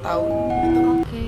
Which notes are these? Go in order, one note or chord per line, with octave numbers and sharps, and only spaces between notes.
E4 D#5
G#5
B3
F#5
E4
F#5